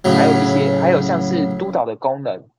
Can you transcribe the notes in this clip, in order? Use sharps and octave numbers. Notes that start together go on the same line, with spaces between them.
A2 C#3 F#3